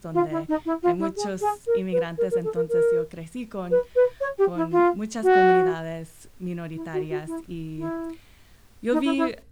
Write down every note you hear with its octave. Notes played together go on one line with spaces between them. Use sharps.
F4
E4
D#4
E4
F4
E4
G#4
G#4
A#4
B4
A#4
A#4
A4
A#4
A#4
B4
B4
C#5
G4
E4
F4
F#4
E4
F#4
F#4
E4
E4
D#4
E4
E4